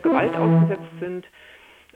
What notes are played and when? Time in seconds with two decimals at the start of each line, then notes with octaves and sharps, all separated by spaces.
0.05 E4
0.12 C4
0.19 C#3
0.26 E3